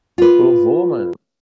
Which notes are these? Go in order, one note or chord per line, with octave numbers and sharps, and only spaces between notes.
F4 B4